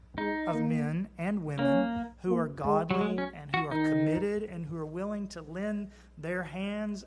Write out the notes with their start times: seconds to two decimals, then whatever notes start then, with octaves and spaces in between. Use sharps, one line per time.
0.17 G#3 D#4
0.53 A#3
1.59 A#3 C#4
2.29 A#3
2.65 G#3
2.91 F#3
3.01 F#3 G#3
3.18 C#4
3.54 F#4
3.71 D#3 D#4